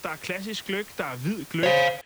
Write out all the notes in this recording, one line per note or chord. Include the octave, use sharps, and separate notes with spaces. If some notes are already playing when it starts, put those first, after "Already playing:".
C5 C#5 F5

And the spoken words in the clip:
Der er klassisk gløk, der er hvid gløk,